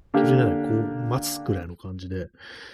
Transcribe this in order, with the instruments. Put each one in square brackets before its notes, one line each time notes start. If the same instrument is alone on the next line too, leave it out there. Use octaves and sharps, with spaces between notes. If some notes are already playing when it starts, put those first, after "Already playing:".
[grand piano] D3 A#3 D4 G4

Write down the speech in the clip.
90年代こう待つぐらいの感じで、